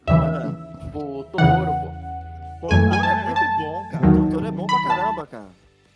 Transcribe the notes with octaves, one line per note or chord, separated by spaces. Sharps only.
D#2 C#3 E3 E5
E2 C#3 E3 F#5
F#2 E3 A3 G#5
G#5
A5
A5
D#2 D#3 F#3
B5
A5